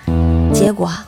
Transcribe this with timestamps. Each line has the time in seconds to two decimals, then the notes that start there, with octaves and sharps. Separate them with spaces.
0.07 E2
0.50 D3 A3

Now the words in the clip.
结果